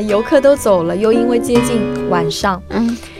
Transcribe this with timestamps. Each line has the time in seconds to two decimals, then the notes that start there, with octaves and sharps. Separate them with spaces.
0.09 B3
1.13 C#4 F4
1.55 C#3 B3 D4 G#4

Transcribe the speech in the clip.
游客都走了，又因为接近晚上，嗯，